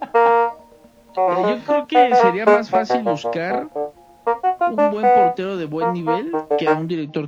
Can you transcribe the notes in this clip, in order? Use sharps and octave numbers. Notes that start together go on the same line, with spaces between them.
A#3
F#3
F3
F#3
G#3
D4
B3
B3
A#3
G#3
F#3
B2
A#2
A#2
B2
D3
A#3
F#4
F4
D4
B3
A#3
A#3
D#3
D3
D#3